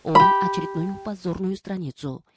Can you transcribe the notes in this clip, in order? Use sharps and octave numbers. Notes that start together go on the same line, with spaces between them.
G4 B5